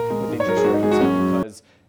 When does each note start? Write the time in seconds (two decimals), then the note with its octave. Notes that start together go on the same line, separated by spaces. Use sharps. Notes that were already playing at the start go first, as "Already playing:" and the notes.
Already playing: A#2 A#4
0.10 G#3
0.29 G#2
0.40 C#5
0.46 F#3 A#4
0.57 G#4
0.64 G#2 F#4
0.73 D#4
0.83 G#3 G#4
0.91 F#4
1.01 F#2 C#4
1.19 F#3